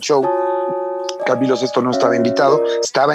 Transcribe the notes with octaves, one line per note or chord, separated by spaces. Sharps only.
F4 F#4 C#5 G#5 A5 D#6
D5 D#5 G#5
C#4 F#4 C#5 E5 F5
F4 A#4 D5 D#5